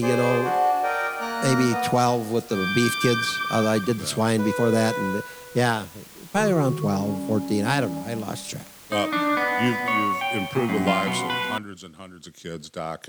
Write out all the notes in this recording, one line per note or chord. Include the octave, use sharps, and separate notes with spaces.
G#4 C5 D5 C6
D4 F#4
A#4 D5 D#5 G5
A#3 A#5 F#6
B3 D#5
D6 G6
B4
D3 D#3 F#4
G3 C#4
D#4
D4
B3
B3
C#5
G5
A#2
F#2
F4
B2
B4